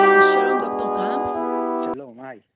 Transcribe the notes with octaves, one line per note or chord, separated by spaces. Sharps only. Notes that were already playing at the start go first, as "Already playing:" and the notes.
Already playing: G3 C4 D#4 F#4 G4
G#3 B3 D4 F#4 G#4
B3 E4 G4